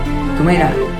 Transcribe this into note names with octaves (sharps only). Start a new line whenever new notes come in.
D4
C#4
G5
G4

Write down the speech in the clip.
Tú mira,